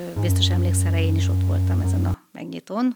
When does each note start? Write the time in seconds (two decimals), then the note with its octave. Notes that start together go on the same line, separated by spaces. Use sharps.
0.16 G#2
0.28 F#2
1.84 F#2